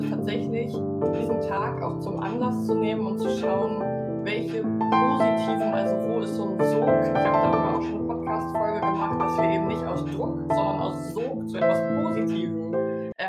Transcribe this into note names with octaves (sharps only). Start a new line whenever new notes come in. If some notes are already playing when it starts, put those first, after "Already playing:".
Already playing: A2 D3
G2
D3
G2
E2 A4 D5
E2 A4 D5
C3
E3
E3
A2
E3 A4
A2
A4
E2 G4 C5
A4 D5
E2
A4 D5
C3 D5 G5
E3
E3
A2
A5
E3 G5 C6
A2 E5 A5
E3 G5
E5
A2 D5
C5 E5
E3
A2
D3 A4 D5
G5
E2 C5 E5
D3 D5 G5
C6
E5 A5
E2
A5 D6
E3
E2
E3 G5 C6
E2 E5 A5
E3 G5 C6
A5 D6
E2
A5 D6
E3 E5 A5
E2
D3
E2
D3 E5 A5
E2
E3
A2
E3 C5 E5
A2
E3
A2
E3 G4 C5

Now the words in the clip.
ist tatsächlich, diesen Tag auch zum Anlass zu nehmen und zu schauen, welche positiven, also wo ist so ein Sog? Ich habe darüber auch schon eine Podcast-Folge gemacht, dass wir eben nicht aus Druck, sondern aus Sog zu etwas Positivem äh,